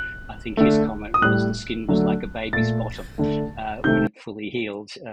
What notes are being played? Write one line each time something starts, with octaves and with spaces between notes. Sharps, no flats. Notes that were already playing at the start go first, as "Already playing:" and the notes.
Already playing: F#6
D3 A3
D#6
A2 G3 F#6
D3 F#3 A3
A#2 A3 A6
D3 A3
C3 D#3 A3 G6